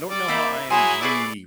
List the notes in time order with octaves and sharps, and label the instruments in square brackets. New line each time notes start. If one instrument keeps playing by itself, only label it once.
[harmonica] G3 [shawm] D5
[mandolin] A#3 D#4 B5 [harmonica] E5
[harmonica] F#3 G#4 [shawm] E4 [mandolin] G#5 C6
[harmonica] E4 [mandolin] G#4 B4 C#6 [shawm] D5